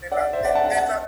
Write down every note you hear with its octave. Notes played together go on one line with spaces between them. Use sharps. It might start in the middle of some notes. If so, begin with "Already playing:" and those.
D5 F#5
C5 E5
D5 F#5
F#5 A5
F#5 A5
F#5 A5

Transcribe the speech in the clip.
De la, de, la,